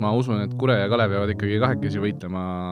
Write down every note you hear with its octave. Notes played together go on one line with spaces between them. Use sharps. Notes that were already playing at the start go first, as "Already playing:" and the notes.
Already playing: B2
A2
G#2
F#2
G#2
C#3
D3
F3